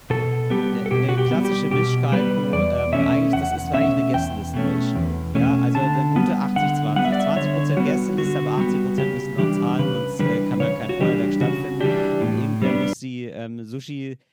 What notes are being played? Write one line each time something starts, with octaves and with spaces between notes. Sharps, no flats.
B2 A4
G3 B3 G4
A4
B2 G4
F#4
G4
G3 B3
G4
B2 G4
G3 B3 B4
E2 D5
B2 A3 C#4 E5
E2 F#5
B2 A3 C#4 E5
E2 G5
B2 A3 C#4
E2
B2 A3 C#4
D3 A5
G3 B3
D3 F#5
G3 B3 F#5
E5
D5
E5
D3 C#5
G3 B3 F#4
D3 F#4
G3 B3
C#3 G4
E3 G3 D4 G4
C#3 B4
E3 G3 D4 B4
C#3 C#5
F#4
E3 G3 D4 G4
C#3 F#4
E3 G3 D4 G4
A2
G3 B3 D4